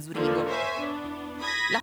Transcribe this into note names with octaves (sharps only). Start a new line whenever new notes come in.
D3 F3 A#3
A#4 C5 C#5 E5 G#5
B3 D4
B5 D#6 G#6 A#6 B6